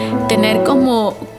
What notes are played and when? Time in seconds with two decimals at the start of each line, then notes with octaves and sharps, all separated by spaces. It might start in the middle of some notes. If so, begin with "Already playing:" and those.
Already playing: A2
0.12 B3
0.32 F#3
0.53 F#3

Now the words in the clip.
tener como